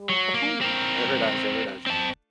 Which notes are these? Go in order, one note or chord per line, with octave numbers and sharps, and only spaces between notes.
F#3
A#3
C4 A#4
C4 A5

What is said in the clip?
O profundo. É verdade, é verdade.